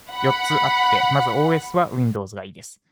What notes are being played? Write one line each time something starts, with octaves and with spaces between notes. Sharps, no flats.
F#5 B5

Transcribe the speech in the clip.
4つあって、まず OS は Windows がいいです。